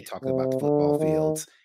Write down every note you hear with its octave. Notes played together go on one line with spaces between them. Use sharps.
C3
D3
D#3